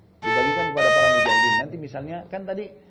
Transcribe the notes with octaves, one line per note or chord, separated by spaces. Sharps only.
A4
D#5
A#5